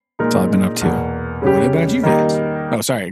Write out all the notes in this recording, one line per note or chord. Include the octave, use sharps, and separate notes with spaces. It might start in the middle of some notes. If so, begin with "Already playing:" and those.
A#2 G#3 D#4 A#4
E2 B2 A#3
C#3 G3 C#4 G4
D#3 G3 A#3 D#4